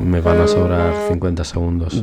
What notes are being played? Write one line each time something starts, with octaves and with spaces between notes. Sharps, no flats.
G2 D#3 G#3
G#3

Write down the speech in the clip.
Me, me van a sobrar 50 segundos.